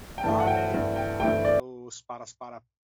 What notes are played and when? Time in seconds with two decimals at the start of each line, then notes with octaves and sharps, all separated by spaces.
0.18 G5
0.23 G2 E3 A3 A5
0.40 F#5
0.47 G5
0.72 G2 E3 A3
0.96 G5
1.20 G2 E3 A3 G5
1.45 D5